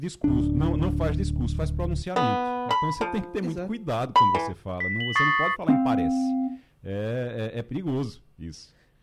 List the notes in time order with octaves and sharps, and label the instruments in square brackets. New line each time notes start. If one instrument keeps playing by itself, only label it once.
[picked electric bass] D1 D4
[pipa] B3
B5
F3
B5
E3
[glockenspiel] B6
F#7
C#6 D#6 A6 C7
[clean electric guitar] C4 F5